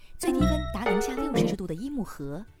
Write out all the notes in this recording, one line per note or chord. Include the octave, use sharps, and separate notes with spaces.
C4 F4
B1 E5 A#6
G4 G#4 A#4 D5 F#5
C#4 A4
D#3 F3 G3 G#3 A#3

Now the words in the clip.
最低温达零下六摄氏度的伊木河，